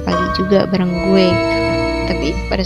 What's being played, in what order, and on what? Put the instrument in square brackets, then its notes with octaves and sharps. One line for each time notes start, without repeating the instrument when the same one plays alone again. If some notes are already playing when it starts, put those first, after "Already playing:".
[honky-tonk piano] D#5 C#6 G6
[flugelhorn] E4 [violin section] A#4 E6 C#7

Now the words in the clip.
pagi juga bareng gue gitu. Tapi pada